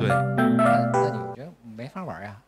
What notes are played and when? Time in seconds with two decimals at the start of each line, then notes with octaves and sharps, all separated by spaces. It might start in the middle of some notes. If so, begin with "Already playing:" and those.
Already playing: C3 G3 B3
0.10 D5 F5
0.38 B2 A3 E5 G5
0.59 E5
0.65 D5 F5
0.94 G4 B4